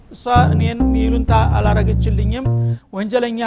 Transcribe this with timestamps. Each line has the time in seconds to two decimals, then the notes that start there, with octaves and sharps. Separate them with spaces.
0.35 F2 D3 F3
0.80 B1 C4
1.28 D2 G#2 C#3
1.64 C2 A#2 F3
2.45 A#2